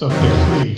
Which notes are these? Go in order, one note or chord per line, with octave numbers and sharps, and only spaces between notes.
C3 D#3 F#3